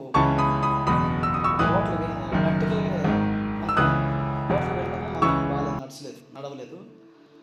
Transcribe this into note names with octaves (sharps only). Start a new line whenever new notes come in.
C#2 C#3 E3 A5 C#6
B5 D#6
B5 D#6
F#1 E2 B2 B5 D#6
E6
D#6
C#6 E6
B1 A2 E3 D#6 F#6
F#1 F#2 D#3
G#1 G#2 D#3
E6
C#2 C#3 E3 D#6 F#6
E1 E2 B2
C#2 C#3 E3 C#6 E6